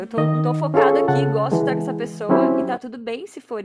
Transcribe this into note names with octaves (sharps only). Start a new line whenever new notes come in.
D#3 D#5
C#4 F4 G#4 A4 C#5
C#3 F#5 A5
E3 G#3
F#3 C4 C#4 E4 G4 C5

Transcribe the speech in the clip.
Eu tô, uhum. tô focado aqui, gosto de estar com essa pessoa, e tá tudo bem se for